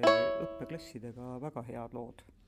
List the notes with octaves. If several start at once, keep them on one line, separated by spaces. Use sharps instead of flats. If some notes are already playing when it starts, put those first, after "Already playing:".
E4 C#5